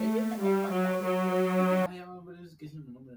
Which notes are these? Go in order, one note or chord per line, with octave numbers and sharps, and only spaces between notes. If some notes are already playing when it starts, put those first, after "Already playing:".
Already playing: A3
G3
F#3
F#3